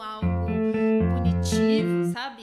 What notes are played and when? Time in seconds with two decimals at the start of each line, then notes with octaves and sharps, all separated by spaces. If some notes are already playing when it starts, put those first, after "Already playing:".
0.22 F2
0.48 A3
0.74 A3
1.00 F2
1.26 F2
1.52 A3
1.78 F3